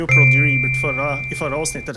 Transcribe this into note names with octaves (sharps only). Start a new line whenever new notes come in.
C3 C7 D7